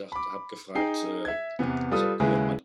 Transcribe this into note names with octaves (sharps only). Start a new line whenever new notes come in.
B5 D6
D#4 G#4 G5 C7
E5 G#6
E2 C3 E3 B3
G3 F4 A4 B4 D#6
D#2 C#3 G#3 E4 G#4 B4